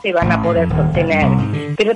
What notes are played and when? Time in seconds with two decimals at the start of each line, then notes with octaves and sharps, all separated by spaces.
0.22 A1
0.43 A2
0.56 F2
0.70 D#1
0.94 F#1
1.08 G2
1.22 C2
1.38 G#2
1.53 D3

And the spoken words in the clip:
se van a poder sostener. Pero